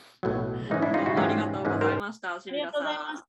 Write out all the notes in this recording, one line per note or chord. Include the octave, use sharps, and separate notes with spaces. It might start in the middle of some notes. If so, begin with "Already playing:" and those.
B1 A2 F#3
G#2 E3 G#3 C#4 D#4
D4 E4
D#4 F4
E4 F#4
G#2 E3 G#3 C#4 F4 G4
G#2 E3 G#3 C#4
A#4 C5